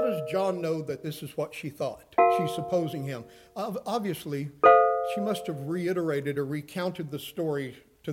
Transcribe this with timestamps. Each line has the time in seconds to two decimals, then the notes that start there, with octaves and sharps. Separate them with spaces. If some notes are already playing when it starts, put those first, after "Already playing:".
Already playing: A#4 D#5
2.18 F#4 A#4 F5 A5
4.64 A4 C5 F5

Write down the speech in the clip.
does John know that this is what she thought? She's supposing him. Obviously, she must have reiterated or recounted the story to